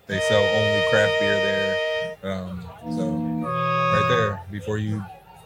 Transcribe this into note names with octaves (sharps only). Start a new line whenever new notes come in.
A#4 D#5
E3 A#3 D#4
B2 E3 C#5 D#6